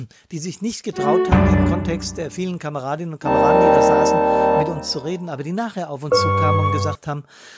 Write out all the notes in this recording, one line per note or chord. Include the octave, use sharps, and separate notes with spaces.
A3 F#4
C2 F#2 G3 G#3 D4
D#2 D#3 G3 C4 D#4 A5
G2 B4 C#6